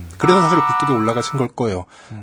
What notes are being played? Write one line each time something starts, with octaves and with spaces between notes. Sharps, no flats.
F#5 A#5 B5 D6 E6